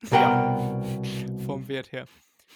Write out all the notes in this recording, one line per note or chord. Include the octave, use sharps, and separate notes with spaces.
C2 B2 A#4 F#5 G5